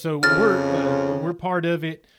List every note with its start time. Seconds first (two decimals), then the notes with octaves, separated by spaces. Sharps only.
0.23 F2 C#3 F6 A6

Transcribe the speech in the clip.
So we're uh, we're part of it.